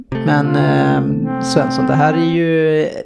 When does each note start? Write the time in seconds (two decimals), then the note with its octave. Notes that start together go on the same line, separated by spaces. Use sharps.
0.12 C3 A3
0.38 F4
1.20 C4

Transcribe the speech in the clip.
Men eh, Svensson, det här är ju